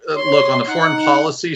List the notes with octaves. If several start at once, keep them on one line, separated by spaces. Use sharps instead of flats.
C#5 C6
D#4 F#5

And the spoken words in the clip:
uh, look on the foreign policy